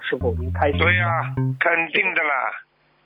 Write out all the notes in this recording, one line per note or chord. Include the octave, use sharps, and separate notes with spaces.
F2
E2
F2
F2
G2
A2
B2
C3
C3